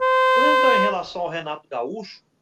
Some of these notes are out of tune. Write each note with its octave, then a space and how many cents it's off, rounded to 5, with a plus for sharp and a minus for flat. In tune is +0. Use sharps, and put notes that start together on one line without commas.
C5 -20